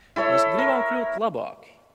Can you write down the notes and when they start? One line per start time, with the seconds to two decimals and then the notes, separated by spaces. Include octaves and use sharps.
0.16 E4 A4 C#5 E5
0.58 A#4